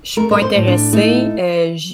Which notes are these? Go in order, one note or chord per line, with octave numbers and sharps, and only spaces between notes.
A3 A#4
A#4
C5
A2
D4
A3 D#4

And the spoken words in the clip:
Je suis pas intéressée. Euh,